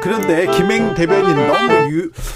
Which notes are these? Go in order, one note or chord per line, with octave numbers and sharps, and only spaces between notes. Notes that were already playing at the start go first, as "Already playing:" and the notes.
Already playing: A4
G2 G3 D4
C3 A3 E4 G4
C3 E3 A3 E4
D3 A3 E4 A4
G4
D3 G3 D4 A4
G4
A2 E3 A3 A4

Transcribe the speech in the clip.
그런데 김행 대변인 너무 유